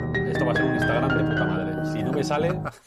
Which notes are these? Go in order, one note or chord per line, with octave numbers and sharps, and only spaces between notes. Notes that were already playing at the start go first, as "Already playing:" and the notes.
Already playing: E1 D#2 A#6
G3 A#6
D#3 A6
D#3 G#6
E1
G6
D#3
F6
D#3
G6
F#3 F#6
D#3
D#3
F#3
D#3
G#1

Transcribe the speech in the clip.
esto va a ser un Instagram de puta madre. Si no me sale,